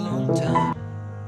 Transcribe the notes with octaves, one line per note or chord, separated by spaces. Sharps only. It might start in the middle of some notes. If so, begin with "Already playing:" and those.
Already playing: G#3
C3
E3
E2
A5 B5